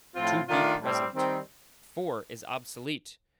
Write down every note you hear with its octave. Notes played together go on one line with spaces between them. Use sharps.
A2 F3 C4 F4
D#3 A3 D4 F4
A2 G3 C4
D#3 G3 C4